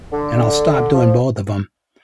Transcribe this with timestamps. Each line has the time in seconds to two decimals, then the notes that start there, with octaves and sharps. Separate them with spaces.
0.12 D3
0.94 F3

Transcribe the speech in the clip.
and I'll stop doing both of them,